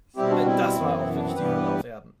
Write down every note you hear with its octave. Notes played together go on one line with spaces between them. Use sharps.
B2 G3 C4 E4 G4
D4 F#4
C4 E4
F#2 E3 B3
D4
C4
G2 E3 G3 B3 G4 B4